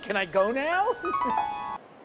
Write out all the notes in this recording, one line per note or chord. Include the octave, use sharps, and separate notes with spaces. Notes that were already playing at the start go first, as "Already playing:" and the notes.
Already playing: G#6
G#6
F#6
D#6
C#6
B5
A5
G#5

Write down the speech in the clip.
Can I go now?